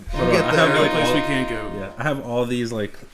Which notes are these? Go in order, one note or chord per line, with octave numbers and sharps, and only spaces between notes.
D#4 F4